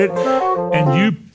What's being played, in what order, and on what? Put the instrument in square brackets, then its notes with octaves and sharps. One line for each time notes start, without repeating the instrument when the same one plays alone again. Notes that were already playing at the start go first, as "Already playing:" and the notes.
Already playing: [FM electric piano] A#4 C#5
[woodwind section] F3
[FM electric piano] A4 C5
[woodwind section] C4
F#4
F3
F3
[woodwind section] C4 [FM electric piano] F4 A4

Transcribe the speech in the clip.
it and you